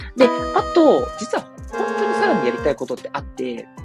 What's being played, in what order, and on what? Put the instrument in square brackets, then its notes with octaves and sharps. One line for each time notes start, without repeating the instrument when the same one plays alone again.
[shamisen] B3 E4 B4 [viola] D#5
[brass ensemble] A3 G#4 G#5 [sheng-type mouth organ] A#3 C5 [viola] C#5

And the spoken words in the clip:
で、あと、実は本当にさらにやりたいことってあって、